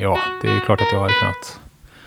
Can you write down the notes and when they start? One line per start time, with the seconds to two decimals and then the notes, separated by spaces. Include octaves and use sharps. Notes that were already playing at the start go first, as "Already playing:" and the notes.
0.15 F#4
0.46 F#4
0.78 A#4
1.09 B4